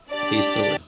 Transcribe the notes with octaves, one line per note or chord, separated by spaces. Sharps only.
D4 G4 D5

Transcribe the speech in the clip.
Listo, güey.